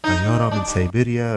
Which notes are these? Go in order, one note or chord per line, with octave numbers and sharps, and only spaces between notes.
D#4
D4
G3